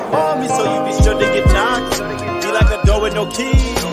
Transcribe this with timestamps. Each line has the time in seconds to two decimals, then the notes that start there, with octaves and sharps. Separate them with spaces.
0.12 D#3
0.49 C4
0.65 D#4
1.21 C5
1.49 F#4
2.27 F4